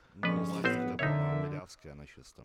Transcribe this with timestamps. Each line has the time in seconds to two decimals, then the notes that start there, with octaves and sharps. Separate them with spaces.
0.23 D3 F3 G#3 B3 C#4 B4
0.64 A1 B3 C4 C5
0.99 D3 D#4 A#4 C#5 E5